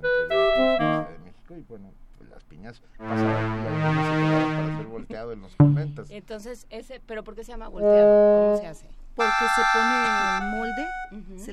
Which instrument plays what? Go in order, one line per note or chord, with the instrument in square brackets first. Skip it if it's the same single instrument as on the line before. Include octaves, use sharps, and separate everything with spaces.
[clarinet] B4
[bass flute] G4 [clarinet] E5
[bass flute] C4
[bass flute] D#3 [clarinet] A#3
[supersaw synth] A2
D#3
[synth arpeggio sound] D3
[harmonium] G#3
[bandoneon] F5 G5 A5 D6 E6
F#5